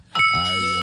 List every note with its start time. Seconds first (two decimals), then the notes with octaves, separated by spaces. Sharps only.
0.15 E6 C#7